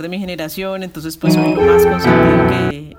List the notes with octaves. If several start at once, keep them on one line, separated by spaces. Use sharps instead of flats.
E3 F#3 D#4 D#7
F2 G#4 A4 G5
F#2 B2 E3